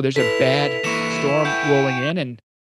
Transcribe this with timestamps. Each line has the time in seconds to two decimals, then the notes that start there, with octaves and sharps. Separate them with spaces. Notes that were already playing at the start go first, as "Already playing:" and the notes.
0.16 E4 A4 B4 B6 F7
0.84 E3 A#3 E4 C#6 C#7 E7
1.45 F#5 G5 G6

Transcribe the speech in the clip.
There's a bad storm rolling in, and